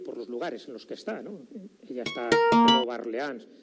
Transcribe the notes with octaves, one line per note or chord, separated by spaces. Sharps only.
C#6
A#4
A#3
B5